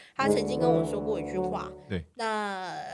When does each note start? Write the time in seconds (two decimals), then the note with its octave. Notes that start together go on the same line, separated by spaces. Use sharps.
0.20 D2 G#2 D3 G#3
0.58 E3
1.34 F#3